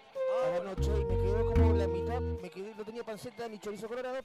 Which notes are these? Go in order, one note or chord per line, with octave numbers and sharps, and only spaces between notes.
C5
C#2 A#4
F#1
E2 B3